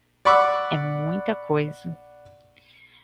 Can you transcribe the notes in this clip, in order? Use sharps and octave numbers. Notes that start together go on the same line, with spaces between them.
D5 F#5 B5 C#6 D6 E6